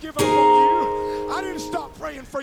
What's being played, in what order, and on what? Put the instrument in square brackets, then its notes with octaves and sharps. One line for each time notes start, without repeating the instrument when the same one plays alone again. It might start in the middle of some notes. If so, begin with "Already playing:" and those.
[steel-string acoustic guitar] D#4 G#4 A#4 C5